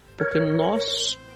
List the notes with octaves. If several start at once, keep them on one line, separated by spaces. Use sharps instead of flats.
A#4 C#5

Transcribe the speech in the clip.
porque nós,